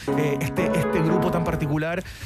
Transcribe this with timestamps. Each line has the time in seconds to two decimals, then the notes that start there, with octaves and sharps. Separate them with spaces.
0.08 C#3 G#3 B3
0.57 G#2 F#3 A3 C#5
0.70 B4
0.83 G#4
0.90 B4
0.96 A4
1.08 A2 G#3 B3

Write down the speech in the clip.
eh, este, este grupo tan particular